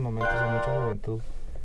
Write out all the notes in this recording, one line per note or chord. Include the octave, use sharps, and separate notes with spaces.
F4 A#4 D5 G5 C6 F#6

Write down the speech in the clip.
momentos, a mucha juventud.